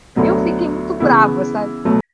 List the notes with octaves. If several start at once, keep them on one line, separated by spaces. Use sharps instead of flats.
D2 D3 F#3 B3
C#3 E3 B3 E4
B2 F#3 A3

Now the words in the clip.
Eu fiquei muito brava, sabe?